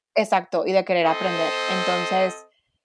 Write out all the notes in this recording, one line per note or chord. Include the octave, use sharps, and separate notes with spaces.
C4 A4 C5 D#5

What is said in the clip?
Exacto, y de querer aprender. Entonces,